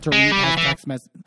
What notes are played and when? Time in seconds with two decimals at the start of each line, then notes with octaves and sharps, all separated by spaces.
0.12 G#3
0.32 G3
0.44 E3
0.57 E3